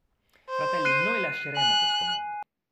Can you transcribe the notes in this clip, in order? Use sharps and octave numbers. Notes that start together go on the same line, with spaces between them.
C5
F#6 C7 D#7
G#5 F#6